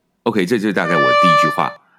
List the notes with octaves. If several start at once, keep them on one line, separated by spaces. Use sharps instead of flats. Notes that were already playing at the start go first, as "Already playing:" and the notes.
D5